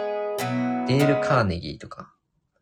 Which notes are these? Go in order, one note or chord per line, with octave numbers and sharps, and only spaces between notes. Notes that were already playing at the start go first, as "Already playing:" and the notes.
Already playing: G#3 B3 G#4
B2 F#3 B3 E4
C#3 G#3 B3